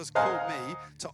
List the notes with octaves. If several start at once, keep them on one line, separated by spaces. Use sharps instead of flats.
C5 D#5 F5 F#5 G#5 A#5